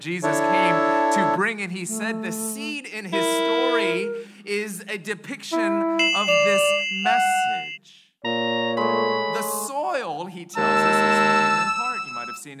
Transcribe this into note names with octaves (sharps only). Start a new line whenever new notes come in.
D4 E4 A4 C#5
A3
E4 A#4
E4
C7 E7 F#7
D5 E7 F7
F#5
A#2 C#5 A#5
G#3 A3 B5
D#2 G#3 A5 E6